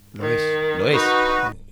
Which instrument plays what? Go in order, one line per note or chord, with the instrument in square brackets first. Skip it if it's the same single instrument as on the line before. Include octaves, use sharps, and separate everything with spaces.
[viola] D#3
[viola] D#4 [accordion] F#4 B4